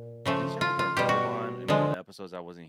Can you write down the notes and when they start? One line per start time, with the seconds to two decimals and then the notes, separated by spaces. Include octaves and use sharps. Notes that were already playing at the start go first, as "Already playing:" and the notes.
Already playing: A#2
0.26 C#3 F3 A3
0.61 F4
0.79 F4
0.97 B2 G3 G4
1.09 F#4
1.68 D3 F3 G#3